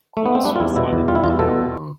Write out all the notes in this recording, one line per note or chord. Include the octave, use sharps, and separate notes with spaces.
A3
B3
C4
G3 D4
F4
E2 E4
B2 E4
E2
G3 F4
E4
E2 F4
B2 A4